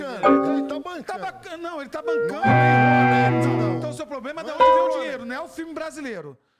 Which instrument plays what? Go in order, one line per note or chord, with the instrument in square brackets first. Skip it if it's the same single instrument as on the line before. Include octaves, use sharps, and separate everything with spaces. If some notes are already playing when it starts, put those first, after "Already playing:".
[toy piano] C#4 G4 A4 C5 D5 G5
[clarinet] A#4
[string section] B2 [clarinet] G5
[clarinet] E4
[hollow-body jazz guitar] C5 B5